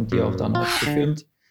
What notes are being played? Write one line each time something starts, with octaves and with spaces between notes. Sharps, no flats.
F#2
F4
D3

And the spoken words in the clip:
die auch dann auch gefilmt.